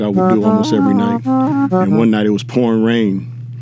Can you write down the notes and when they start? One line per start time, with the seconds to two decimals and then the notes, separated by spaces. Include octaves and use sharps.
0.14 F#3
0.42 A3
0.64 D#4
0.75 C#4
0.86 C4
0.97 A#3
1.25 C4
1.47 D#4
1.52 C#4
1.71 F#3
1.89 D#3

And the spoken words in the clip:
I would do almost every night. Mm-hmm. And one night it was pouring rain.